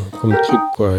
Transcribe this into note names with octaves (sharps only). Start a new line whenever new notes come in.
D#4
G4 A#4
D#4 G5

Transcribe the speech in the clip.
comme truc, quoi.